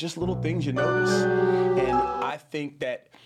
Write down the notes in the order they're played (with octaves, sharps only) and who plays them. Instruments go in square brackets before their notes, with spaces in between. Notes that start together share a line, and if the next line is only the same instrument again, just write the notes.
[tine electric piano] B1
[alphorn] F#3 [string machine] G3 D4 [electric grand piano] D5 D6 F#6
[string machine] G4 [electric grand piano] G#4 G6
[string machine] B3 [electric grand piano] G#5 E6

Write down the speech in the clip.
just little things you notice, and I think that